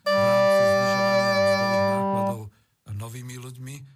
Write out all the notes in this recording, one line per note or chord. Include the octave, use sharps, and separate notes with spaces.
G3 D5